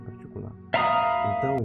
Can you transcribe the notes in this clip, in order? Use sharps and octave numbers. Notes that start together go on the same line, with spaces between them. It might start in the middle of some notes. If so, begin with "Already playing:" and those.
E5 F5 A#5 B5 D#6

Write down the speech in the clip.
particular. Então,